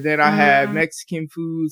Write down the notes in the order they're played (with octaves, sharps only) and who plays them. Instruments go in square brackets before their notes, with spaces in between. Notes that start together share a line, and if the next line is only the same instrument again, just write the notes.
[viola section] G#3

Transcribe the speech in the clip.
Then I had Mexican food.